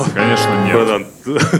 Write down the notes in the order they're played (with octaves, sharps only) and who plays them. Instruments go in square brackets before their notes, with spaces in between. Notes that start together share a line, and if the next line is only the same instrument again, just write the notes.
[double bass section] A2 [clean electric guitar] C4 C#4 [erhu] G#4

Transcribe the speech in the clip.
Конечно, нет.